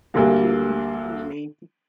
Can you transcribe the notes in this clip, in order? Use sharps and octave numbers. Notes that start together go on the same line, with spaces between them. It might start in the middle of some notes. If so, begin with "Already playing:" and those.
D2 D3 G3 A#3